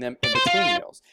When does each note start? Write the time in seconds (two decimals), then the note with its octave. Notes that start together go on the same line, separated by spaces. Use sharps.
0.24 D5
0.35 C5
0.47 F4